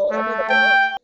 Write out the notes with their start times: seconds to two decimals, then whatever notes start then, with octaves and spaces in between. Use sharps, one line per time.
0.11 A3
0.49 G5